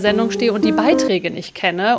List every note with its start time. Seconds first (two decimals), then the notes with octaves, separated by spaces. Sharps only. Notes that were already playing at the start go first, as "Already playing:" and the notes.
0.07 G3
0.34 G#4
0.63 D#4
0.91 C4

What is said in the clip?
Sendung stehe und die Beiträge nicht kenne.